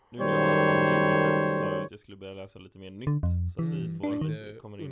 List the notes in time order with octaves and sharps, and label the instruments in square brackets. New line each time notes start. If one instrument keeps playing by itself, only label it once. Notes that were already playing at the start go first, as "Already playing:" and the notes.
[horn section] F#2 D#3 G3 A3 C5 C#5
[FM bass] D3
F2
E3
D4
D#3